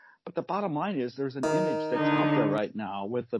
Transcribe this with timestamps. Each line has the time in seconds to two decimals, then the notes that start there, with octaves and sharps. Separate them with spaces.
1.43 D#3
1.93 D3 D#4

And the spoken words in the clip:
But the bottom line is there's an image that's out there right now with the